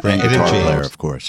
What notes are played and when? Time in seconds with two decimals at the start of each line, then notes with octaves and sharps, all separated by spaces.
0.06 D#5
0.19 F#5
0.33 D#2 D3 F#3 G5
0.61 D5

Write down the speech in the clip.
for and guitar James. player, of course.